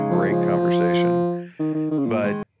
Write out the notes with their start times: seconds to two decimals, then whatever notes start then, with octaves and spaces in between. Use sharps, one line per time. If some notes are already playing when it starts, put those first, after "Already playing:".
Already playing: C#3 G#3 D#4
0.11 F3
0.31 F3
1.59 D#3
1.75 D#3
1.91 D#3
1.98 C#3
2.06 A#2
2.23 D#3 G#3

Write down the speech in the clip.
great conversation. But,